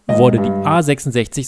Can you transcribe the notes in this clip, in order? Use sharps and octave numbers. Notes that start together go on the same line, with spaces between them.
G#1 D#5
G2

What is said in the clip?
wurde die A66